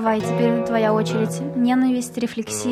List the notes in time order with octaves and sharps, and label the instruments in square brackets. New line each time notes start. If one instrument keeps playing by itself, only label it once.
[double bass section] E3 [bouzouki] F#3 A#3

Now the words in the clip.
давай, теперь твоя очередь. Ненависть, Ну, у рефлексия.